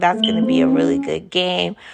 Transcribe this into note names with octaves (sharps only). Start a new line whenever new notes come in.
A3
C4
C#4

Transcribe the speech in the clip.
That's going to be a really good game.